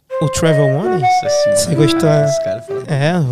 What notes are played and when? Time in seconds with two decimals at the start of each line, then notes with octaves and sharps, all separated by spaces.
0.10 C5
0.44 D#5
0.82 F#4
1.01 F#5
1.24 D5
1.74 E4
2.04 E5
2.68 G4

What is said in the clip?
o travel money? Nossa senhora. Você gostou, Ah, né? Os caras falam... É,